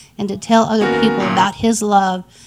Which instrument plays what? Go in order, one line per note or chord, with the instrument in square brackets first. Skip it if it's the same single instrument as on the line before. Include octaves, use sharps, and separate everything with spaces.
[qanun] D#3 A#3 C#4 [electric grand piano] B3 F#4 A#4
[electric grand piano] C2 A#2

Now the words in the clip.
and to tell other people about His love